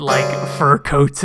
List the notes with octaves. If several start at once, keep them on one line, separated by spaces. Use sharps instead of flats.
F#2 C#3 G3 G#4 C5 D5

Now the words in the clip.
like fur coats